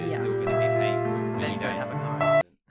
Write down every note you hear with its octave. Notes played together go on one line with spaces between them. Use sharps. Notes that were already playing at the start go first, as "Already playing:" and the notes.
Already playing: A#2 G4
G3
A#2 E5
F4
A3
G2
D4
D3
E5